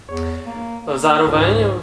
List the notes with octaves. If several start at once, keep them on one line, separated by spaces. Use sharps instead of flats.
E2 C#5
A#3
A#3
C#2 G#2 A5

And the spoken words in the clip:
Zároveň